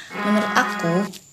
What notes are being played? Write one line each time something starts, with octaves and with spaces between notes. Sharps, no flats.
F#3 G#3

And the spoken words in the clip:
menurut aku